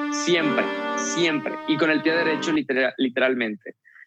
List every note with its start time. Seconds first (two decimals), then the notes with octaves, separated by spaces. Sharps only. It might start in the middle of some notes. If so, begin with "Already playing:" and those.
Already playing: D4
0.39 G3 A#3 C#4 D4
1.22 D#4
2.05 D3 G3 C4 D#4